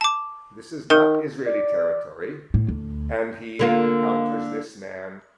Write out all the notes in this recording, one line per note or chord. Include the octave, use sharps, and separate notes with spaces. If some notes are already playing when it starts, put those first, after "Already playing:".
A5 D6
D#3 A#4
D5
A2
D2
D3 A#3 F4